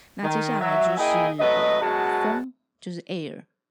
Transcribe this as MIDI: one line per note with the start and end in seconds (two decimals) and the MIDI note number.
0.23 0.60 51
0.60 0.96 54
0.60 0.96 76
0.98 1.28 58
0.98 1.28 64
0.98 1.28 68
0.98 1.28 75
0.98 1.28 79
0.98 1.28 80
1.40 1.81 54
1.40 1.81 57
1.40 1.81 71
1.40 1.81 75
1.81 2.37 42
1.81 2.37 47
1.81 2.37 56
1.81 2.37 66
1.81 2.37 78
1.81 2.37 81